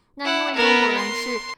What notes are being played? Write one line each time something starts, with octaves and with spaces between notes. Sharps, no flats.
E4 F#5
B3 A#4
C6